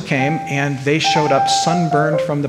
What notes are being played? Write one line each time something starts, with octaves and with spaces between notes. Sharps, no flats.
G5
G5
A5
G5
G5
G5
G5
F5
F5
D5
C5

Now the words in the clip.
came and they showed up sunburned from the